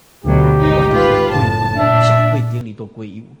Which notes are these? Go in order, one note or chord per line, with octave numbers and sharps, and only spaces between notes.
D2 B2 F#3 G4
G#1 D#4
F4 B4
F#1 A2 A5
A#2 D4 E5